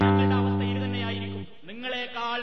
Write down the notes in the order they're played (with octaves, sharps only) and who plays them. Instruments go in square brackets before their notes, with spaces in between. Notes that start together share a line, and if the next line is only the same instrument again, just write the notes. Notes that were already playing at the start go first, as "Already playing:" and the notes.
[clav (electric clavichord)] G2